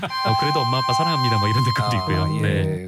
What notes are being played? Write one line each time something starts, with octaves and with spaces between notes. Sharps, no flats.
G5 C6
D#3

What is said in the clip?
어, 그래도 엄마 아빠 사랑합니다 뭐 이런 댓글도 있고요. 예, 네.